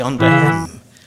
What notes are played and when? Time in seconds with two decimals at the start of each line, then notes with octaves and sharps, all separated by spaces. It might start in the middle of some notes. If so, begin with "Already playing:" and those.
0.20 A2 E3
0.30 C#3
0.41 D3